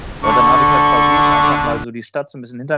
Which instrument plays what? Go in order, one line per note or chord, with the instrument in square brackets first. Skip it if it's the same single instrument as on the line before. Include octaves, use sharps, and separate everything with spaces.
[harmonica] D3 A4 C#6